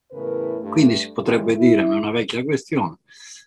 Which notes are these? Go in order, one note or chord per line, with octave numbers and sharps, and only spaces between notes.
E2 A2 C#3 A#4 B4
G2 A3
D#3 E3 G3 C#4 F4
E4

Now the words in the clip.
Quindi si potrebbe dire, ma è una vecchia questione,